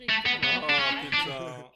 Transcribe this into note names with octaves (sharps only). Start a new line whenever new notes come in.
A3
B3
B3
D4
C#4
D4